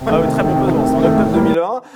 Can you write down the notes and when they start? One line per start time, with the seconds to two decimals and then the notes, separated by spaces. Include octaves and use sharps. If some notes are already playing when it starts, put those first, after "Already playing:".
Already playing: C3
0.10 D#3 A3
0.25 C3
0.39 A3
0.45 D#3
0.55 C3
0.71 D#3 A3
0.86 C3
1.02 D#3 A3
1.16 A2
1.33 G3 A#3